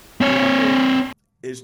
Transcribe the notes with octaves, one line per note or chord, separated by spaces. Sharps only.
C4 C#5